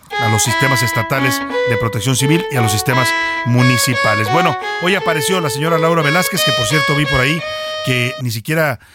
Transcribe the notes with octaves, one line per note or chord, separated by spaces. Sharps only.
G#4
E4
C#4
B4
A4
F#4
E4
C#5
C#5
F#4
G#4
A4
B4
C#5
D#5
C#5
C#5
D#5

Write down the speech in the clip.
a los sistemas estatales de protección civil y a los sistemas municipales. Bueno, hoy apareció la señora Laura Velázquez, que por cierto vi por ahí que ni siquiera